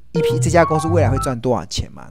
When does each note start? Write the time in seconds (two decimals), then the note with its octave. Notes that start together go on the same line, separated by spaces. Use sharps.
0.16 A#4
0.30 B2
0.46 F2
0.62 C#6
0.75 G5
0.88 G2
1.03 G#1
1.17 E6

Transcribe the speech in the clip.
EP 这家公司未来会赚多少钱嘛？